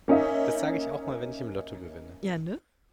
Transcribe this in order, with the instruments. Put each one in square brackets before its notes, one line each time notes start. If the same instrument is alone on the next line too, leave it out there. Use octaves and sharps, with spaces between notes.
[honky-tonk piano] A#3 C#4 D#4 D#5 E5